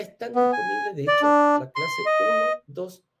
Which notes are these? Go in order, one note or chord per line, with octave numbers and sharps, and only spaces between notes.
B3
G#5
D5
D4
C6
D#5